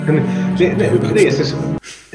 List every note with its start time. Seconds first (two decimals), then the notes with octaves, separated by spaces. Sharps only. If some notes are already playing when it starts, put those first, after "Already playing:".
Already playing: D3 F#3 A#3 D4
0.47 D#2 C#3 E3 G#3